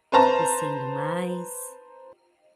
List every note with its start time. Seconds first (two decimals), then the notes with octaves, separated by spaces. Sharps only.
0.12 B4 C5 A5 A#5